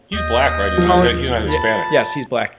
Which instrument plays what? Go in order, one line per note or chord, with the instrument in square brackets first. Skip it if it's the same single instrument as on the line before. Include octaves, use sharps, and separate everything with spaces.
[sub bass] D#2 [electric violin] D#5 [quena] G6
[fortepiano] F3
[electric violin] A5 [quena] B5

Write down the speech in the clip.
He's black, right? He's not, he's not Hispanic. yes, he's black.